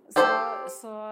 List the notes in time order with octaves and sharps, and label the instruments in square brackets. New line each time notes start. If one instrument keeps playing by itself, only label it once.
[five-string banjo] G4 A4 C5